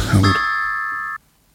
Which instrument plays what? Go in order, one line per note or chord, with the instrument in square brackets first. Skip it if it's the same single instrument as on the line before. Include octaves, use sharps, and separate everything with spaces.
[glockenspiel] C#6 D#6 E6 G#6 A6 C7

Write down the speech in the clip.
Ja gut.